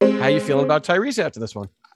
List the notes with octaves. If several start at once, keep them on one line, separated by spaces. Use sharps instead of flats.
G#3 C4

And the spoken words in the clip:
How you feeling about Tyrese after this one?